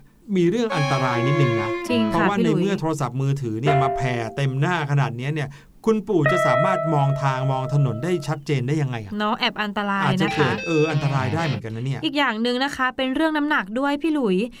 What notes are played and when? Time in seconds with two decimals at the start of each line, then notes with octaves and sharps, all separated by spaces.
0.70 C4 C#5 G5 G#5
1.13 F4
1.89 A2 E4
3.66 G4 E5 F5
6.26 D#5 E5
10.28 A4 G5
10.58 C5
10.91 D#3
11.17 G#2
11.38 G3 C5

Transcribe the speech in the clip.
มีเรื่องอันตรายนิดนึงนะจริงเพราะค่ะว่าพี่ในหลุยเมื่อโทรศัพท์มือถือเนี่ยมาแผ่เต็มหน้าขนาดเนี้ยเนี่ยคุณปู่จะสามารถมองทางมองถนนได้ชัดเจนได้ยังไงอะเนาะแอบอันตรายอาจจะนะเกิคะดเอออันตรายได้เหมือนกันนะเนี่ยอีกอย่างหนึ่งนะคะ เป็นเรื่องน้ำหนักด้วยพี่หลุย